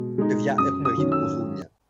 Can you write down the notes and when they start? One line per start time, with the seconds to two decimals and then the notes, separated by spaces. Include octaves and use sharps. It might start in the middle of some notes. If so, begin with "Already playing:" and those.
Already playing: B2 G#3
0.18 G#3 D#4
0.58 F#2 D#6
0.85 D#6
0.98 D#3 F#3 C#4
1.12 E6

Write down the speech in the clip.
παιδιά έχουμε γίνει κουδούνια.